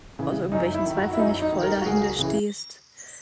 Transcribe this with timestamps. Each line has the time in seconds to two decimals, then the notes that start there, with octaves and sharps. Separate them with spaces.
0.19 C#3 E3
0.52 F#2 D#4
0.74 E4
0.86 D#3
0.97 F#4
1.13 E4
1.19 F#2 D#4
1.42 D#4
1.52 D#3
1.63 A#4
1.81 F#4
1.85 C#2 G#4
2.19 C#3 E3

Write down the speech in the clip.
aus irgendwelchen Zweifeln nicht voll dahinter stehst,